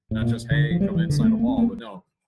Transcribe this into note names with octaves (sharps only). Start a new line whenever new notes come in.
A2
A#2
D3
F3
G3
E3
D3
A#3
A3
A#3
C4
A#3